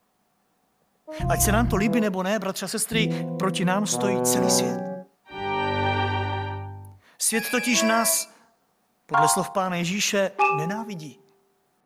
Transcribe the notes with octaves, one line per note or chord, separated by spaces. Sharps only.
D#4
C2 E4 F4
B1
D#3 F4
E3
E3 F3 B3
B2
F#3 C#4 G4
G1 D4 G4 G5 A#5
G#5 D7 E7
E4 C#5 E5 B5
F5 G5 A#5 C6 C#6 F6
G4 G#5 D6 D#7 E7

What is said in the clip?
Ať se nám to líbí nebo ne, bratře a sestry, proti nám stojí celý svět. Svět totiž nás, podle slov Pána Ježíše, nenávidí.